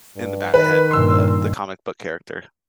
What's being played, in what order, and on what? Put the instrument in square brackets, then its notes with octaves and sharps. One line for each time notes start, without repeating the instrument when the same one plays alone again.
[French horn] G2
[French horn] D#3 [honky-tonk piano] B4
[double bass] G2 A#2 [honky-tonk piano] C6 E6